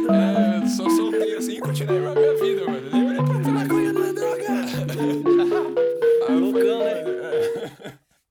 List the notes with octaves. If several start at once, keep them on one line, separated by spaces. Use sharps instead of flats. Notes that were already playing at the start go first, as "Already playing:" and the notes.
Already playing: E4
G3
G#3
B3
E4
A4
B3
D3
F#4
A4
G4
A#3
B3
D3
C#4
E4
F#4
B4
B3
D3
D4
F4
G#4
B4
A#4
C4
A#4
D#5
F#4
A#4